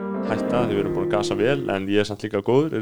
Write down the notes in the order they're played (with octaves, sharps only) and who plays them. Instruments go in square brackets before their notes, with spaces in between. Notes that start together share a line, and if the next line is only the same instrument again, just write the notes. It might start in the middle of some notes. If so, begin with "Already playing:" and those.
Already playing: [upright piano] G3 A#3
A3 C4
A#3 D4
C4 D#4
D#3 G3
F3
D#3
F3